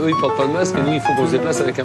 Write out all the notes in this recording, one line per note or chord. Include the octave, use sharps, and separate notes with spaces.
C#6
A4
A4
F#3
D#2
F5
G#5
E3
B3
F4